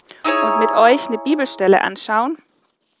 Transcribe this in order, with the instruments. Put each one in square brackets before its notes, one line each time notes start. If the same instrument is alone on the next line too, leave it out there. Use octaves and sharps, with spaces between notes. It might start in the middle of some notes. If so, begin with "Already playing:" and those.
[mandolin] D#4 E4 G#4 C#5